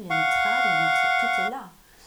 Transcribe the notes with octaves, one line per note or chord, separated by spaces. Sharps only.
F5 F#5 C#6